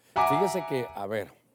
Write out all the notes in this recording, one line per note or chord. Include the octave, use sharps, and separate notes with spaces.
E5 F#5 G#5 A#5 D6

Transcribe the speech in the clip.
Fíjese que, a ver,